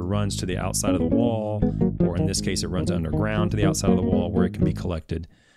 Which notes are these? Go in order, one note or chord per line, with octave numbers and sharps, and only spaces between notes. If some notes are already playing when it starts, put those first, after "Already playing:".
Already playing: G#2
G#1
G#1
G#2 C#4
B3
A#3 C#4
G#2
G#1 G#3 B3
F#3 A#3
G#1 F3
D#3
G#2
G#2 D#3
F3
G#1 D#3
F3
G#1
D#3 F#3
G#2 F#3 A#3
A#3
G#3 B3
G#2
F#3 A#3
G#1 D#3 F#3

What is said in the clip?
runs to the outside of the wall or in this case it runs underground to the outside of the wall where it can be collected.